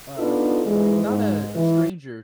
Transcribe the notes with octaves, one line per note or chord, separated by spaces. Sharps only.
B3 D4 D#4 F4 A4
G#2 E3 G#3
G#2
E3